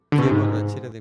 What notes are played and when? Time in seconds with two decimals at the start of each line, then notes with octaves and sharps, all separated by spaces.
0.12 D3
0.19 B2
0.25 C3
0.31 G#2